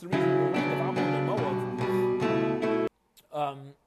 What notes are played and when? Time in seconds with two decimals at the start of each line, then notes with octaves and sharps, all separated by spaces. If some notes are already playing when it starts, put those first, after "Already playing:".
0.12 C#3 F#3 C#4 E4
0.54 C#3 F#3 B3 D4
0.96 C#3 F#3 B3 D4
1.37 B1 B2 G3
1.78 B1 B2 G3
2.20 C#2 B2 A3 E4
2.62 B2 A3 E4